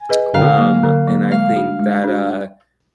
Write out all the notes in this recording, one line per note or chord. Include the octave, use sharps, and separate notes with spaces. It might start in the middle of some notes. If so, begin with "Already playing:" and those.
Already playing: G#5
G#4 B4 D#5
D3 F5
F#3 A#3
D3
F#3 A#3
G#3 F5
D4 F#4
G#3
D4 F#4